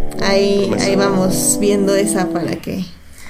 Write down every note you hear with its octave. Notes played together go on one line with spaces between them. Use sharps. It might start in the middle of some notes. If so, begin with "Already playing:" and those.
Already playing: D2 D3
F#3 A3
F#2 C#3 E3 G3 B3
B3 D4
G2 E3